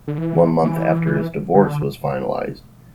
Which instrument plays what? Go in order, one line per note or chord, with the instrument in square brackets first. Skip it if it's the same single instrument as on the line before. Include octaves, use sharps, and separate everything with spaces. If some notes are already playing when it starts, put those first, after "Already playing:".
[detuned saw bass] D3
E3
E3
D3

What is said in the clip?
one month after his divorce was finalized,